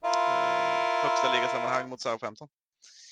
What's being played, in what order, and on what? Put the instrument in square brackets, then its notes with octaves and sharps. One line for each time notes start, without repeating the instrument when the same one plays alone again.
[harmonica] E4 F4 A#4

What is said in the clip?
eh, högsta ligasammanhang mot Southampton.